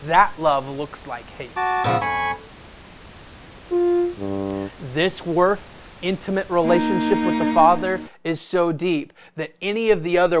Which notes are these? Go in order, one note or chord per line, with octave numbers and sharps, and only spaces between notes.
F#4 A5 D6
A#2 C#3 F3 B3 E6
F2 G#5 B5 C#6
F4
G2
A#3 D#4